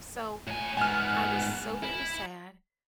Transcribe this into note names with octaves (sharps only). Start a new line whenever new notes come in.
A2 G#5
G#2 B3 G#5 F6
E4